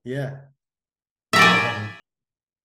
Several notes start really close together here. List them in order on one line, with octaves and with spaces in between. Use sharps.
E5 A#5 D5 G#5